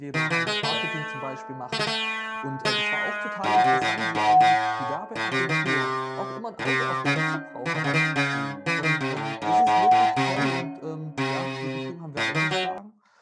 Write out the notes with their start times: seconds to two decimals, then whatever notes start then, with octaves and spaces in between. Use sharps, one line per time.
0.14 D#3
0.30 E3
0.47 G#3
0.63 A3
1.72 A3
1.79 G#3
1.87 A3
2.65 G#3
3.44 G#2
3.55 A2
3.64 C3
3.82 A2
3.98 A2
4.15 G#2
4.41 A2
5.16 A2
5.32 C3
5.49 D#3
5.66 C3
6.59 A2
6.65 C3
7.05 C#3
7.16 D#3
7.66 E3
7.75 D#3
7.84 C#3
7.94 D#3
8.16 C#3
8.66 E3
8.83 D#3
9.01 C3
9.17 A2
9.42 G#2
9.67 G#2
9.91 A2
10.16 C3
10.36 C#3
10.42 C3
11.18 C3
12.17 A2
12.35 D#3
12.51 F#3